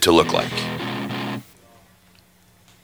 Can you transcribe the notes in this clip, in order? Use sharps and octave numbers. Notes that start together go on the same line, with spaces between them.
E2 B2 G#3
E2 B2 G#3
B2 G#3 C#4 F4
B2 G#3 C#4 F4